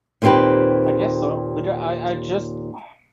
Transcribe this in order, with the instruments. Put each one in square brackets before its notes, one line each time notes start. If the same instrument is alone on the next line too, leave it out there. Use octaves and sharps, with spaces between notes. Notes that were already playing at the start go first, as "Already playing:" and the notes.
[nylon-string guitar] D#2 A#2 C4 E4 G4 B4